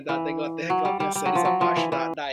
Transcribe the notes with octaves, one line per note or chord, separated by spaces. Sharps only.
E3
F#3
G3
G3
G3
F#3
F3
F#3
F3
E3
E3